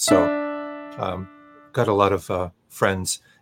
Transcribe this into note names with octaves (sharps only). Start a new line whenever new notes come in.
D4 E5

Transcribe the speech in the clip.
So, um, got a lot of uh, friends.